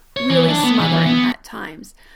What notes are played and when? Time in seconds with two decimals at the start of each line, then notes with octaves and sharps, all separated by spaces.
0.17 C#5
0.30 E3
0.49 D4
0.64 B3
0.80 E3
1.06 B3